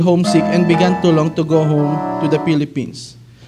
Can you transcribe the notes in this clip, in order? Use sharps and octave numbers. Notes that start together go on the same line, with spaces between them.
E2 G#3 E4 D#5 F5 A5
A#4 G#5
G#3 G4 E5
F#3 D4 E4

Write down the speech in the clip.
homesick and began to long to go home to the Philippines.